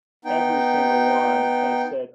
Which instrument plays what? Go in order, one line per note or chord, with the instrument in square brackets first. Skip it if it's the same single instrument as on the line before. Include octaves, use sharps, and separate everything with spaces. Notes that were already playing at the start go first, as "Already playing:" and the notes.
[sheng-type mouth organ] B3 D#4 G5